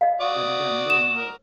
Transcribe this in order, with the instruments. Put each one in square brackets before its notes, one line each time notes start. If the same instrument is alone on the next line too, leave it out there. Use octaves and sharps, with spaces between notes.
[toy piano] D#5 F5
[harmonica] F#4 D5 D#6
[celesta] E7
[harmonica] A#4